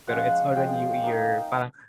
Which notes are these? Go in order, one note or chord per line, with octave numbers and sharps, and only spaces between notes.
F3 G#3 C#4 F#5
F3 G#3 C#4 G5
A#3 D#4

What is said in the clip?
Pero it's already you- your, parang